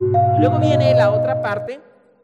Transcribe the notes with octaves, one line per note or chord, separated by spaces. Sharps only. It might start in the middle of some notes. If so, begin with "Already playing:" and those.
Already playing: G#2 B2 F#4
F5
D#4
D#5
D#5